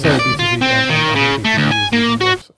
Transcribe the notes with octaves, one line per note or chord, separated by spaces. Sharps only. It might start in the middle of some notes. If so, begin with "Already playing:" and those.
C2
D5
F4
C4
D#3
C#3
A3
D2
G#5
A#3
F#4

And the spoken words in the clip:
Sorry, B2C, and, and I think B2B is even worse.